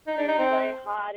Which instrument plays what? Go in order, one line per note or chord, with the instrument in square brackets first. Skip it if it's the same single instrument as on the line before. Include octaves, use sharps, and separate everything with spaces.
[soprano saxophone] D#4
D4
D#4
C4